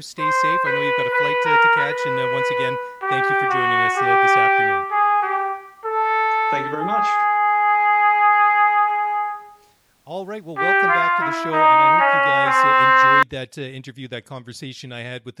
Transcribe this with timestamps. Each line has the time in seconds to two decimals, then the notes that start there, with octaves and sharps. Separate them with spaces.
0.19 C5
0.66 B4
1.13 B4
1.45 A#4
1.76 B4
3.02 G4
3.49 F#4
3.97 G4
4.91 G#4
5.22 G4
5.85 A4
6.80 G#4
10.57 G4
10.88 F4
11.20 E4
11.52 D#4
11.99 C#4
12.46 C4